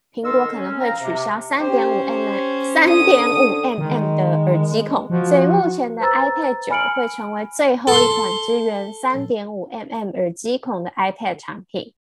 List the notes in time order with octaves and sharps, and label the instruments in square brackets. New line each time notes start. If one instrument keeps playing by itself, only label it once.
[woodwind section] D#3 A4 A#4 C6 E6
C#4
C4 C5 F5 A#5
C3
[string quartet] C#4 C5 [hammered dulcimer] G4
[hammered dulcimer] D3 [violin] D#6
[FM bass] D#3 [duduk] G#3
[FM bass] F3 [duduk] F#4
[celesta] B4 C5 A#5 E6 A6
G#5 B5 F6 C#7 D7 F#7
[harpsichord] A4 C6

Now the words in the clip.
苹果可能会取消三点五 mm 三点五 mm 的耳机孔，所以目前的 iPad 九会成为最后一款支援三点五 mm 耳机孔的 iPad 产品。